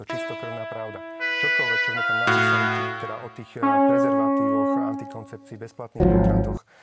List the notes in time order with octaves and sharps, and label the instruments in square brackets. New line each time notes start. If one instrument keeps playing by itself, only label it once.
[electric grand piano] E4
[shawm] B4
F5
[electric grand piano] A2 F#4 F#6
[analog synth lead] C#4
[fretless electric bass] G#1 C#2 F3 F#3